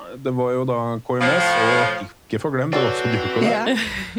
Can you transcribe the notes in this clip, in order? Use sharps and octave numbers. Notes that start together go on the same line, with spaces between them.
A2 F3
E3 C4 F#4 A4 C#5 D5